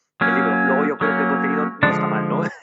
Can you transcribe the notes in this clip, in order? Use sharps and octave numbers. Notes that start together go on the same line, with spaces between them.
F#3 A#3 C#4
F#3 A#3 C#4
D3 F3 G#3 D4